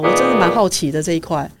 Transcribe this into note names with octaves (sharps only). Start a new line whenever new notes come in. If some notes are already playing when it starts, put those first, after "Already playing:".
A#2 D#3 B3 G#4 D5